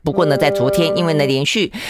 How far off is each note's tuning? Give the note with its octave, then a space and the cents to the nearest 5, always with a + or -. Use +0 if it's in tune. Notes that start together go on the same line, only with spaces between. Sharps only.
G3 +20